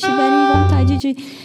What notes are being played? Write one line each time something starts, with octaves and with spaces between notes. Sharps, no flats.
G4
F#2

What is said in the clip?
tiverem vontade de